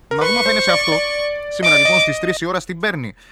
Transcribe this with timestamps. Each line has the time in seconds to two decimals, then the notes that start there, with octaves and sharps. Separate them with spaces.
0.11 A#4
0.21 B4 C#6
0.46 C5
0.69 D5
0.92 D5
1.63 D#5 D6
1.74 D5
1.85 D#5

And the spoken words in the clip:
Να δούμε αν θα είναι σε αυτό. Σήμερα λοιπόν στις 3 η ώρα στην Πέρνη.